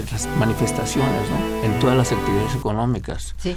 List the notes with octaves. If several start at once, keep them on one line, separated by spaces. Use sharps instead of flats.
D3 B3 G4 B4
D2 D3 B3 E4
E2 E3 B3 E4 A4
A2 E3 A3 E4
E2 B2 B3
D3 B3 G4 B4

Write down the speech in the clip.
manifestaciones, ¿no? En todas las actividades económicas,